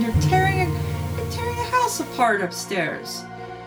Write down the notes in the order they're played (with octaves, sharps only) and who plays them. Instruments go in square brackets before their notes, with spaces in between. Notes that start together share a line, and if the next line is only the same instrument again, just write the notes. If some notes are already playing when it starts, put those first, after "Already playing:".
[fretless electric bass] F2 G#2 D3 D#3